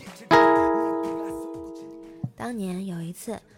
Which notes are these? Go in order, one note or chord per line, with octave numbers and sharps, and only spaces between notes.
E4 G#4 A#4